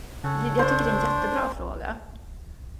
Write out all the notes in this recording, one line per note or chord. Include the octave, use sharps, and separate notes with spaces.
C#3 A4 C#5 F#5
D4 C5